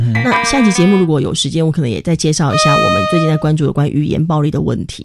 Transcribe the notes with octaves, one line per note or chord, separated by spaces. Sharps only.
A#3 B6
A#3 B5 D6 G6
B3
D#5